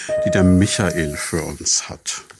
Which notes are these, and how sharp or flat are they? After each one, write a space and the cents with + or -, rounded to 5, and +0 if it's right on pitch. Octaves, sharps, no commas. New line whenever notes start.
D#5 -15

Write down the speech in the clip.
die der Michael für uns hat.